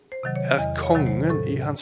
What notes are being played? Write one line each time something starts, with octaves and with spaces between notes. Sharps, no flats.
C5
C3 D#3 F#3
C#5
E2 D#5
C#5
C3 D#3 F#3
C5
A2 A4